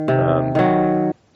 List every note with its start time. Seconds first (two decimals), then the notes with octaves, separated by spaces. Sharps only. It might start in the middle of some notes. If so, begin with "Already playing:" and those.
Already playing: D#3
0.08 C3
0.55 D#3 F#3